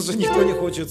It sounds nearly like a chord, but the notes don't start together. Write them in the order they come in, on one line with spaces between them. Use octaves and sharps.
A4 A5 F4 F#4 C5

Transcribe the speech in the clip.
что никто не хочет